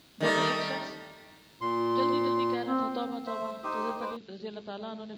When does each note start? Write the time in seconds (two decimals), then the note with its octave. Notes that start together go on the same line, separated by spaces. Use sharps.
0.20 D#3 G3 A3
1.61 A#2 C6
2.67 C4
3.26 C5 E5
3.64 D#4 G4 C5 D#6
4.01 G#3 B4 C5 D6